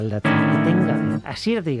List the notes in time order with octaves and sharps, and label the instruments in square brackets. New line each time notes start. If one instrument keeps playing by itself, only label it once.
[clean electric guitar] A2 D3 D#3 C#4 E4